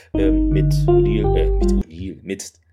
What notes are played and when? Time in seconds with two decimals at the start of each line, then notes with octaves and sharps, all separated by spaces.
0.14 G1 D#4
0.51 D3
0.87 G1 F4
1.24 G1 G4
1.61 G3 F4